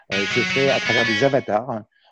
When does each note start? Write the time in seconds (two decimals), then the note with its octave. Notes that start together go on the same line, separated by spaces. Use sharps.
0.12 G#3
0.31 F#3
0.50 F#3
0.68 G#3
0.86 B3
1.05 C#4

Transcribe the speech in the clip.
se fait à travers des avatars